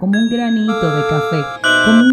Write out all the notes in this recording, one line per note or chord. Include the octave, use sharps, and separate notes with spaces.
G#6
A4 F5 D6 E6
B2 D#4 C5 E5 D6 F#6 F#7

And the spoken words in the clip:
como un granito de café, como un